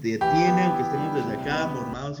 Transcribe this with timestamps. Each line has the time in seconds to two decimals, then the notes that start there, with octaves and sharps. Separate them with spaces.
0.21 E3 G4
0.47 B3
0.74 E4
0.99 G3
1.26 C3
1.52 B3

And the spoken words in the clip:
detiene, aunque estemos desde acá, mormados